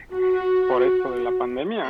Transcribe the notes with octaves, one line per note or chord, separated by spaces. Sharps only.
F#4